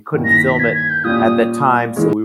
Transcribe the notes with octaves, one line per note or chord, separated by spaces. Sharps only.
G2 D#3 A#3 C#4 E4
A#6
B6
B6
G#6
G#6
G6
A#2 G3 C#4 D#6
D#6
E3 G#3 C#4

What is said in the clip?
couldn't film it at that time. So we